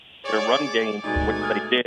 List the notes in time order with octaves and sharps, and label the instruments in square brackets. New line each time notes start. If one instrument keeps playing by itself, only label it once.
[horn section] G#4 D5 [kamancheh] C#5
[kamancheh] D6
[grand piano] B2 G#3 D#4 [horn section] A3 G#5 [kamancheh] D5
[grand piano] D#6 F6 G#6